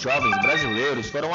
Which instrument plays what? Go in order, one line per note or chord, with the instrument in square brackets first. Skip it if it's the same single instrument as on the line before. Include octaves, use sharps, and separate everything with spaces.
[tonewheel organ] E6
D6
G5
D6
A#6